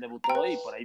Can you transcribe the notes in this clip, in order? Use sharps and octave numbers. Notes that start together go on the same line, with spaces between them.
A#5
G5
B4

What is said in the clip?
debutó y por ahí